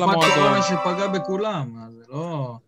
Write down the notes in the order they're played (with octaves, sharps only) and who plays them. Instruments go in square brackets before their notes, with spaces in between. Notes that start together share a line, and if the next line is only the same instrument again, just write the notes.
[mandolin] C4 C#5 D5 [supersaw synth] B5 D6 E6